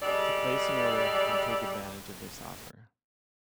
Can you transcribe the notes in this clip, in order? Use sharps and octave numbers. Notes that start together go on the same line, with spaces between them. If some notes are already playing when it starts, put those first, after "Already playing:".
G3 G#3 A4 D5